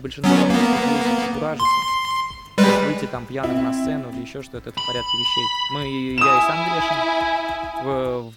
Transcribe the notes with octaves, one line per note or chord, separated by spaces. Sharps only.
F#3 B3 C#4
A#3 B3
C6
G3 G#3 B4
C4 E4
B5
E4 G#5 D#6 E7